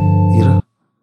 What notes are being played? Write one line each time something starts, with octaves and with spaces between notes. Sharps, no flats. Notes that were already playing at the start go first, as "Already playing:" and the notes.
Already playing: G2 D3 F3 A5